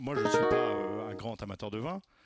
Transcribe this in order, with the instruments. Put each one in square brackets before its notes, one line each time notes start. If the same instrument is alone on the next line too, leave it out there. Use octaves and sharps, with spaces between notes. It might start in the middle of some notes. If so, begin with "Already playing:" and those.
[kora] G#4
D#4
A#4
F#4
G#4